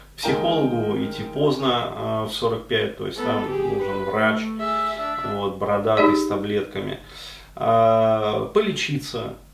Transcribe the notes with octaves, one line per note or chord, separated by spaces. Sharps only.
D#2 G#3 D#4 A#4 G5 A#5
B3 A4
G4 G#4
B4
A3
G#4 E5
D4 E5
D#4 G4 G#4 D5